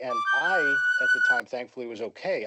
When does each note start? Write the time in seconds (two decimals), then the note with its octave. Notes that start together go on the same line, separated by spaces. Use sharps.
0.10 D6
0.26 G6
0.43 G6
0.47 F#6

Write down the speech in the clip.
And I, at the time, thankfully, was okay.